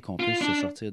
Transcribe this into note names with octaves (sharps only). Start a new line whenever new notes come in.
F4
D4